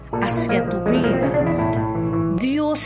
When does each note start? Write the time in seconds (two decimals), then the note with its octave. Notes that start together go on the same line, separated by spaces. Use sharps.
0.13 A#2 A4
0.25 F4
0.31 A#2
0.37 E4
0.49 F3 A#3
0.67 F3
0.86 E2 G#3
0.95 A3
1.04 F3 A#3
1.13 C4
1.22 C#3 C#4
1.34 D4
1.40 E2
1.46 E4
1.58 A2 E4
1.77 A2
1.95 E3
2.13 E3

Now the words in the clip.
hacia tu vida. Dios